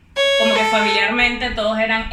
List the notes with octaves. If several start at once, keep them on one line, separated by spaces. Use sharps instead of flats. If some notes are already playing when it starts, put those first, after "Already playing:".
C#5
A4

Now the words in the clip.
como que familiarmente todos eran